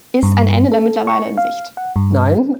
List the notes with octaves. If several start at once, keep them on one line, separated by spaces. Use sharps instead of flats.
G2
A4
C#6
F5
F#5
G2